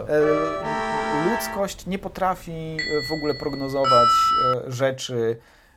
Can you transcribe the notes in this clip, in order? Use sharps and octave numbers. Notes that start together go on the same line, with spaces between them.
G4 D5 E5
A3 E4 G4 A4 A#4
B6
E6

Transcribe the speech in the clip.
E, ludzkość nie potrafi w ogóle prognozować rzeczy